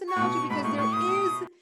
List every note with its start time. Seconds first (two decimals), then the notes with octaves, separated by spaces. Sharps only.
0.08 C#6
0.16 A2
0.21 B2
0.50 G#2 B5
0.64 A2 C#6
0.78 A2 C#6
0.93 A2 D#6
1.07 B2